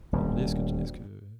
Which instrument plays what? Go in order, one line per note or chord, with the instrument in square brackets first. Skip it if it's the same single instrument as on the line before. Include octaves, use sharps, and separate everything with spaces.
[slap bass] D#1 D2 G3